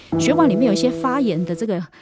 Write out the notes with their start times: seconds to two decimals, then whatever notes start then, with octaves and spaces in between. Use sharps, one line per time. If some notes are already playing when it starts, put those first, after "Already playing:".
0.12 E3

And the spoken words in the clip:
血管里面有一些发炎的这个